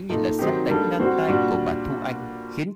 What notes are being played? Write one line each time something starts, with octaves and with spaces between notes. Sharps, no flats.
A#2 A3 D#4 A4
D#3 F#3 C4 D#4 G4
G3 A#3 D4 A4
G3 C4 F#4
A#2 G3 D4 F#4